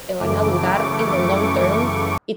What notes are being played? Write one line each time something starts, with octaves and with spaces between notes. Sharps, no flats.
F#2 C#3 E3 A3 D6
C#6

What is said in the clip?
te van a durar in the long term y